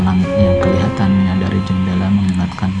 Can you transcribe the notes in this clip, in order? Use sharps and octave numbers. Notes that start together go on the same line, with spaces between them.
C#4
C4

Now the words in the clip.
langit yang kelihatannya dari jendela mengingatkan